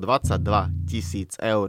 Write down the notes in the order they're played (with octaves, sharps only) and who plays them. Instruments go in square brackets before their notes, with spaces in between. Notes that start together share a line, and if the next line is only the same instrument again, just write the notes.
[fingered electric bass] F2 A#2 D3 B3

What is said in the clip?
22 tisíc eur.